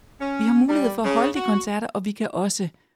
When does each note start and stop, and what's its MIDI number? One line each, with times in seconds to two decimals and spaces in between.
0.20 0.62 61
0.68 0.96 55
1.04 1.27 49
1.35 1.61 66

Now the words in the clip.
vi har mulighed for at holde de koncerter, og vi kan også